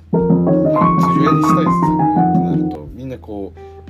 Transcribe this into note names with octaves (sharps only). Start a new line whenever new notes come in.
F2 A#4
F2
D#3 C#5
D#3 D#5
C6
F2 C#6
F2
C#6
D#3
D#6
D#3
C#6
F2 D#6
F2 C6
D#3 A#5
D#3 G#5
F2 F#5
F2
D#3